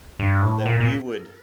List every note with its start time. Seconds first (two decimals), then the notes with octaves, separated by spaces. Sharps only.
0.19 G2
0.43 A2
0.66 A#2
0.80 A#2